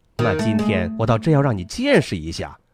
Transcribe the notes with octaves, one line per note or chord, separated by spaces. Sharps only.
D#3
A3
G#3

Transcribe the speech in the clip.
那今天我倒真要让你见识一下。